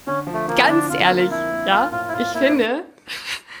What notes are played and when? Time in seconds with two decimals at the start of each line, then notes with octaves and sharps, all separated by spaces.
0.07 D3 C#4
0.27 F3
0.34 A3
0.48 F3 A#3
0.68 D3 D4
0.89 F2 F4
1.03 F4
1.10 A#3
1.17 F4
1.30 F2 E4
1.51 A#3
1.71 A#3 F4
1.92 A2 F4
2.08 E4
2.13 A2 F4
2.34 A#3 E4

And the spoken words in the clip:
Ganz ehrlich, ja, ich finde